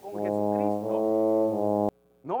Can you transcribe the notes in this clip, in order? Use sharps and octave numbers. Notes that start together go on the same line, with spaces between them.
G#2
A2
G#2